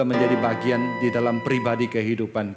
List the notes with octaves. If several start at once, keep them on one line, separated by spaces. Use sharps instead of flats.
F3 C4 D4 A#4 D5 B5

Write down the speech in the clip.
menjadi bagian di dalam pribadi kehidupan